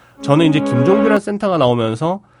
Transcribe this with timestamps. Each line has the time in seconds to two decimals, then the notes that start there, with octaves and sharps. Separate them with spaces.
0.21 G#3 C#4
0.63 B4 C#5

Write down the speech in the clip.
저는 이제 김종규라는 센터가 나오면서